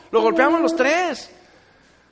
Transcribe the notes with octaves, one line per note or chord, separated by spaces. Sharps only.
E4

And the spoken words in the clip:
Lo golpeamos los tres.